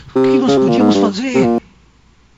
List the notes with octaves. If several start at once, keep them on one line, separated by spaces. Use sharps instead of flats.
C3
C#3
C3
A#2
G#2
G2
C3
A#2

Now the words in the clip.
O que nós podíamos fazer?